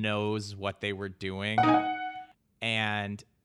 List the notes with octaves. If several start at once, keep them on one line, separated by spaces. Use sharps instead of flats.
F#5
D#4
G#5
F#5